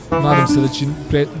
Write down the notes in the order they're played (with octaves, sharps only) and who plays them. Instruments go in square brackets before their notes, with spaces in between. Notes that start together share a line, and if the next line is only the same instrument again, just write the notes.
[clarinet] E3 [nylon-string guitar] E4
[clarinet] F3 [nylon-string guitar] D4
[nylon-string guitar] D4